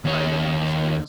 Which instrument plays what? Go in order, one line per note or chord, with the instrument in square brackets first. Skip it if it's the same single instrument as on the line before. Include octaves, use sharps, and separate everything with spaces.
[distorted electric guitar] D#2 C#5